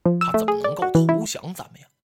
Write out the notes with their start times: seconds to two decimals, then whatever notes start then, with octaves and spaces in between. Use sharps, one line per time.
0.06 F3
0.21 E6
0.34 A3
0.48 G#4
0.64 D5
0.82 F#4
0.95 E3
1.09 E4